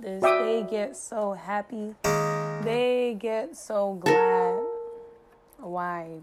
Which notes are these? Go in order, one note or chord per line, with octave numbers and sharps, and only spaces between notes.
F#4 D5 E5 G5 D6 D#6
D#3 G#3 A#3 C#4
A4 A#4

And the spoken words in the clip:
this, they get so happy. They get so glad. Why?